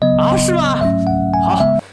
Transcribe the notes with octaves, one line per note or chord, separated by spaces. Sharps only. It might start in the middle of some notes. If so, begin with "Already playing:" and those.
C#3 F#3 B3 D#5
G#2 F#3 A3 C#4 E5
F#5
G#5
C#3 G#3 B3 E5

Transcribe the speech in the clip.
啊？是吗？好，